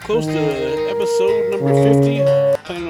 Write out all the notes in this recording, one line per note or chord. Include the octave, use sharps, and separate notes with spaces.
D#3
A#4
C#3
C#5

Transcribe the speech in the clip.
close to episode number 50. Planning